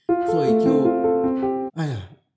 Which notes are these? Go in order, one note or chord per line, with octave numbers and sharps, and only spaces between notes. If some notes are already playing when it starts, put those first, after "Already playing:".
F4
A4
A3
C4
F4
A4
C4
G4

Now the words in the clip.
所以就，哎呀，